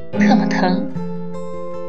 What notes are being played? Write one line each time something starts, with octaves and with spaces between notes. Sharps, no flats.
F3 G3 G#3 C4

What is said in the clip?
特么疼，